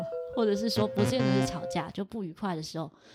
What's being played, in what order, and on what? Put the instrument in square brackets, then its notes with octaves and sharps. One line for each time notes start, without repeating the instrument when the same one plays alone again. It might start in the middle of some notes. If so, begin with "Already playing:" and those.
Already playing: [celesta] E5
B4
C5
C5
[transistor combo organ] A#2 [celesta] C5
[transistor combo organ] A#2 [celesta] C5
[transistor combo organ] B2
[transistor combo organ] C3 [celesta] C5
[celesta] F5
C5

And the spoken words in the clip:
或者是说不见得是吵架，就不愉快的时候，